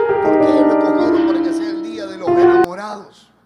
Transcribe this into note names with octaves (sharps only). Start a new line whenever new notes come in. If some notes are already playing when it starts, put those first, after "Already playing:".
Already playing: G#4 A#4
G4
D#4
D4
F4
E4
F4
F#4